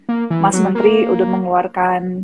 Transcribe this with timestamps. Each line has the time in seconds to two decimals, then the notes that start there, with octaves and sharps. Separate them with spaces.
0.09 A#3
0.30 E3
0.53 F#3
0.75 A#3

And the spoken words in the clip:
Mas Menteri udah mengeluarkan